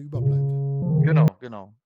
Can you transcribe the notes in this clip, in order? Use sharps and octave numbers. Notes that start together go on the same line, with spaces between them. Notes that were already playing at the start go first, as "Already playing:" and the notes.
A#2
C#3
F3
D#3
C#3
D#3